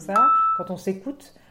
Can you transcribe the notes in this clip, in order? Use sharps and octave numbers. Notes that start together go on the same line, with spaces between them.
E6